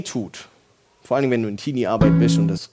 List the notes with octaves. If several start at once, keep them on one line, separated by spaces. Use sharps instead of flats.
E3 C#4